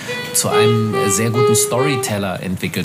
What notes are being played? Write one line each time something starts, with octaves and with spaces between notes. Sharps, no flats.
B4
G#4
G4
G#4
G4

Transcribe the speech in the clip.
zu einem sehr guten Storyteller entwickelt.